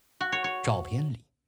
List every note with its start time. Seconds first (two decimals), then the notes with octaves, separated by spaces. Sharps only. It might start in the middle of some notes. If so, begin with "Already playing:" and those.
0.21 F#4
0.32 C#5
0.44 C#5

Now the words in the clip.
照片里